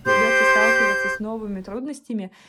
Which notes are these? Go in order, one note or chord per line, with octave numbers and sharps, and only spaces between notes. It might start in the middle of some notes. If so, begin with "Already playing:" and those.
G4 C5 C6 G6